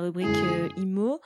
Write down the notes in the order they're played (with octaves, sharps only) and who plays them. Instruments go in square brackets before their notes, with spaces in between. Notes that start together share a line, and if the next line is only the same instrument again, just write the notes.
[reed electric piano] F#2 D3 G#3 C#4 E4 [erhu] G#4